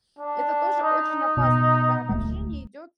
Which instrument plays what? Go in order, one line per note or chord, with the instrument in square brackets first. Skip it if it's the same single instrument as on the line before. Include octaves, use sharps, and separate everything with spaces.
[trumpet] D4
D#4
[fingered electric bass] B2
D1 D#2 A3